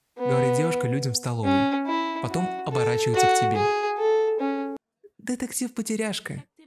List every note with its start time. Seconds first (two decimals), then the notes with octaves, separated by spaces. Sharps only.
0.18 B3
1.44 C#4
1.87 E4
2.30 F#4
2.72 A4
3.14 F#4
3.55 G#4
3.98 A4
4.40 C#4